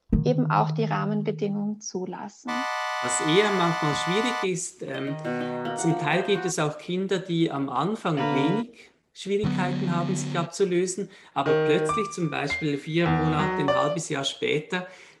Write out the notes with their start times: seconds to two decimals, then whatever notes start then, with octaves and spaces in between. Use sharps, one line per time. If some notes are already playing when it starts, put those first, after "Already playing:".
0.12 D3 D#3
2.48 D#5 F#5 A5 B5 C6 D6
4.94 D#5
5.07 D#3
5.25 B2
5.40 D#4
5.65 A#3
5.78 F#5
5.90 F3
6.13 C5
6.35 F#4
8.17 D3 A#3 B4
9.44 D3 F#3 G3 B3
11.46 D#3
11.89 D6
12.50 C7
13.06 E2
13.39 F#3
13.68 D5